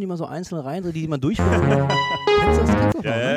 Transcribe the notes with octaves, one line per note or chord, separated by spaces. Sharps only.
F2
C#3
B5
G#4
D#2
G#2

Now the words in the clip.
die man so einzeln reindreht, die man durchbrennen, kennst du das? Kennst du doch Ja, noch, ja, ne?